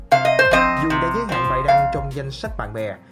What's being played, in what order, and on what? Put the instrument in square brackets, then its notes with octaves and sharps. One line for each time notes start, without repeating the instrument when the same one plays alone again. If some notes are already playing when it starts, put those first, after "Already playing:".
[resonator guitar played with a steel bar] C3 F5
D#5
C5
F3 C4 D#5
C3
F3 C4
F2 F5